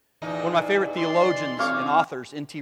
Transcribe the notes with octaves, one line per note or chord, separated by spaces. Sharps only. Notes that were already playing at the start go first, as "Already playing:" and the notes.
E2 A#2 D#4
D5 C6
C4 C#5 F5 D6